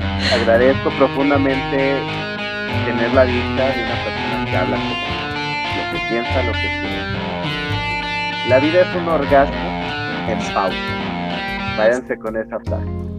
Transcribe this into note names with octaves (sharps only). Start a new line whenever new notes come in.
G2
G2
G#3
D#3
D#3
D#3
D#3
G#3
G#3
B2
G#3
B2
C4
G#3
B2
B2
F4
D3
D4
F4
F4
D4
D4
G3
F2
D3
D4
D4
D4
G#3
F2
F2
F2
D3
F2
G3
G3
F2
G3
G3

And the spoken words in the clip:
Agradezco profundamente tener la dicha de una persona que habla como él, lo que piensa, lo que siente. La vida es un orgasmo en pausa. Váyanse con esa frase.